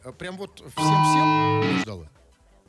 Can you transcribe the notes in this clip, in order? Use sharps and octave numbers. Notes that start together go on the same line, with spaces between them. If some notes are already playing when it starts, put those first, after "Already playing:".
D#3 A4 B5
F#3 C#4